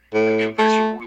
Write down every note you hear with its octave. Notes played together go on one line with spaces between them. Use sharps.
A2
A3